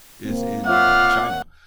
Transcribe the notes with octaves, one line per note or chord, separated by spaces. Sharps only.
A#3 C4
F4 C#5 E5 F#5 D6 F6